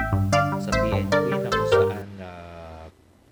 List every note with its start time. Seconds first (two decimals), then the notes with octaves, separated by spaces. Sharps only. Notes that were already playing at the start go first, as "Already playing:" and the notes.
Already playing: A1 E5 G5
0.12 G2
0.32 D3 D5 F5
0.52 G3
0.72 A1 C5 E5
0.92 G2
1.12 D3 A#4 D5
1.32 G3
1.52 A1 A4 C5
1.72 G2 G4 A#4